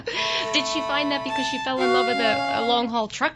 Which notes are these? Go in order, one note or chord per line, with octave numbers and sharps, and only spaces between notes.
A3 B5
A5
F#4 F5
C#4